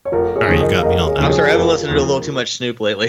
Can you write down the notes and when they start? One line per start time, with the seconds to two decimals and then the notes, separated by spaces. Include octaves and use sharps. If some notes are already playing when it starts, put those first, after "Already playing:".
0.05 C#5
0.12 F1 F4 A#4
0.36 G#4 C#5
0.47 D#2 C#3 F3
0.60 A#4 D#5
0.77 F5
0.83 F1 A#4 D#5
1.06 G#4 C#5
1.18 D#2 C#3 F3
1.29 G#4 C#5
1.53 F1 F4 A#4
1.88 D#2 C#3 F3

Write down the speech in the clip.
All right, you got me on that. I'm sorry, I've been listening to a little too much Snoop lately.